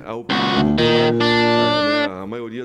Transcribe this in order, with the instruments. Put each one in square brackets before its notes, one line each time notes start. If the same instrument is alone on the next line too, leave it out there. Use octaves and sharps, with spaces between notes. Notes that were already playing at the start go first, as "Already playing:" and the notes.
[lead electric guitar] C#2 F#4
[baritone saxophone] D2
[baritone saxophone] A#2 [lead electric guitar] D#3
[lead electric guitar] D4